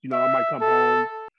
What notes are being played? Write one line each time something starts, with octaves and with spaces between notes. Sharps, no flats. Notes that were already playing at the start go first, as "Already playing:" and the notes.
E5
A4